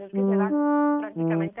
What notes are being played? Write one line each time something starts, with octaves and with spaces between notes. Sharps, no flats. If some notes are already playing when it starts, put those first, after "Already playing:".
G3
D4
E3